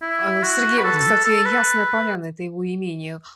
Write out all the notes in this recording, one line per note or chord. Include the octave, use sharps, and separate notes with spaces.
E4
F#4
B4
A4
A4
B4